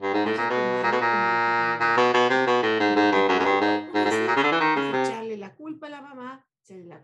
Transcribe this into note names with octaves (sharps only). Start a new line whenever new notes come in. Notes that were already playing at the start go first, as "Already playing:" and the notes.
G2
G#2
A2
A#2
B2
A#2
B2
A#2
A#2
B2
B2
C3
B2
A2
G#2
G#2
G2
F#2
F#2
G2
G#2
G#2
G#2
A2
A#2
C#3
D3
E3
D#3
C#3
C3